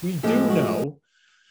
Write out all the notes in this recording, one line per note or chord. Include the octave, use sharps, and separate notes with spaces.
A2 F3 G#3 C4 G4
F#4